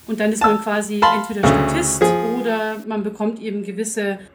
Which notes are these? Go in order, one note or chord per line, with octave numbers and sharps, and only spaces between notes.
A5 E6
F5 A5 B5 C6
D2 C#3 A3
F3 G#4